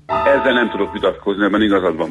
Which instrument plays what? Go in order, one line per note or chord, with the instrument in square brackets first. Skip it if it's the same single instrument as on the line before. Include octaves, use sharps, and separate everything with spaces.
[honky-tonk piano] E5 A5 A#5 D#6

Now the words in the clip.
Ezzel nem tudok vitatkozni, ebben igazad van.